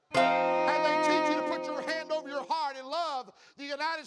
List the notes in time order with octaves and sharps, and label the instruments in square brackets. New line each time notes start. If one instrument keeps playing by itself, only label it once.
[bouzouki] F3 C4 [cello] D#4 [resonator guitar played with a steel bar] C5 F5